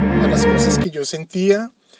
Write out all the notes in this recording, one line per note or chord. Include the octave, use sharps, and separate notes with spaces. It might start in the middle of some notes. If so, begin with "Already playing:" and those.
Already playing: D2 D3 G3 A#3
F4
A#4